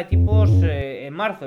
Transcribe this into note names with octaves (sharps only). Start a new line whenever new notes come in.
F2
F#2
A2
F#2